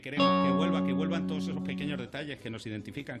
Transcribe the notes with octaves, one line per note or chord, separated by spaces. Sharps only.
F#2 C#5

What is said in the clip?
queremos. Que vuelva, que vuelvan todos esos pequeños detalles que nos identifican,